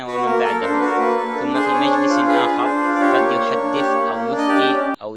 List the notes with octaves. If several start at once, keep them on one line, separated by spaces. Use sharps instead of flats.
F#4 B4
A#3 A#4
A4 A#4
D4 C5
B4
F#4
A#4
A#3 B4
A4
D4
G#4 C5
D4 C#5
D4 C#5
F4 C5
G#4 B4
D4
D4 C5
F4
D5
G4 C#5
A#3
A#3
D4
G4
A#3
A#3
D4
D#5
G4 D5
C#4